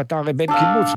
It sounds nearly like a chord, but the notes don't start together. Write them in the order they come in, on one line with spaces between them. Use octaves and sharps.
D4 A4 F5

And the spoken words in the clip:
אתה הרי בן קיבוץ,